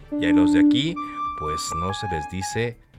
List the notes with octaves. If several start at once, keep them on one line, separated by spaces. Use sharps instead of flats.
D4
D6
G#5
G#5